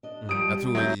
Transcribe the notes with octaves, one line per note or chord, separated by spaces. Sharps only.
D4 D#5
F3 G3 D#6 D7
G3
D#3 F#3 C4 E5 G6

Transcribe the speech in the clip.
Mm. Jag tror